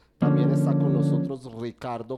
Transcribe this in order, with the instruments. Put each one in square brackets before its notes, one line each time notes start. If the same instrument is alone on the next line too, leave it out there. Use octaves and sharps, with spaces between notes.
[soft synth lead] D3 [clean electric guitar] F3 A#3 C#4